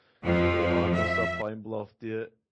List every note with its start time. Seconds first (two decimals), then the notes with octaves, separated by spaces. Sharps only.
0.22 F2 F3
0.94 E5